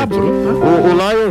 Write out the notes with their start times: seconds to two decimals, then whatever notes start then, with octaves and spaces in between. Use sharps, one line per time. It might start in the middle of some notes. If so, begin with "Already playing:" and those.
0.11 G3
0.27 C4
0.44 C3
0.61 F4
0.77 G3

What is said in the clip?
Tá bruto, né? O, o Lion